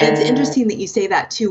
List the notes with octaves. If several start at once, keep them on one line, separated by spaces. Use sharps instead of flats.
D3 D#3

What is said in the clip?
And it's interesting that you say that too.